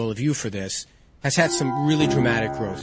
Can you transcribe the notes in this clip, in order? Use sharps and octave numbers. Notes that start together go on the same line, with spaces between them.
F4 G5 B5
C#2